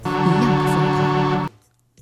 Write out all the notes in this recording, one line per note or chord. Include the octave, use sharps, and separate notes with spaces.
D3 F#3